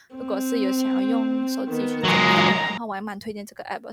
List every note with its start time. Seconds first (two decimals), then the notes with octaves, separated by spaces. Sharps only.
0.15 C4
1.68 D#3 B3
2.05 F#3 G#3 A#5